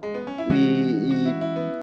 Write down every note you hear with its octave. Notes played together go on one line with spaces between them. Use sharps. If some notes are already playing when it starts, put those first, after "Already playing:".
G#3
B3
C#4
E4
E3 G#3 C#4 F#4
F#4
E4
E4
B3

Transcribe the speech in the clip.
Y, y,